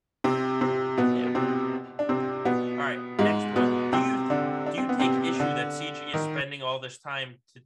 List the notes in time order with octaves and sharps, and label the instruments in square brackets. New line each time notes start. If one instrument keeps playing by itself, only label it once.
[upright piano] C3 C4
C3 C4
B2 B3
C3 C4
D4
C3 C4
B2 B3
G#2 G#3
B2 B3
C3 C4
D3 D4
D4
C4
B3
C3 C4
D3
D#3